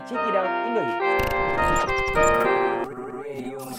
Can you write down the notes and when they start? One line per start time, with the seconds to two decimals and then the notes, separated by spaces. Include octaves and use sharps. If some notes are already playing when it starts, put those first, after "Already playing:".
Already playing: C3 G3
0.14 A#4 D#5
0.42 F4 A#4
1.00 A#2 F3 G4 C5
1.28 G4 C5
1.57 A#4 D#5
1.86 G4 C5
2.15 A#2 F3 A#4 D#5
2.44 G4 C5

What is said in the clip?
check it out